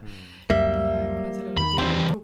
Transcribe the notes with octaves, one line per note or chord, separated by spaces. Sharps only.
C#2 F#2 G3 A#3 E5
E2 D#3 B5
E3 G3 C4